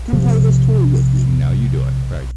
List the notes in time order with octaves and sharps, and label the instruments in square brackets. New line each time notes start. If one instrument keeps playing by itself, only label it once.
[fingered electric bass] C3 F3